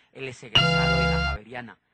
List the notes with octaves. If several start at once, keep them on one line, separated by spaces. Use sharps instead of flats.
C#2 E3 F5 F6 F7